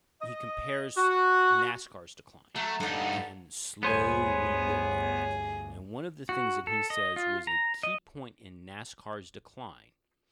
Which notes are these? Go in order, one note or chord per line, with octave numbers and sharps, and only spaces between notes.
D#5
F#4
F#3 A3
G2 D#4 A4 F#5
G1 D2 B3 G#4 C5 C#5 G#5
F#4
A4
D#5
F4
A#5
D#5